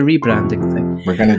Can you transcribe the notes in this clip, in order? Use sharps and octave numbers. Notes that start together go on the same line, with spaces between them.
C6
F2 C3 F3 C#6
F2 C3 F3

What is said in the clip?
rebranding thing. We're going to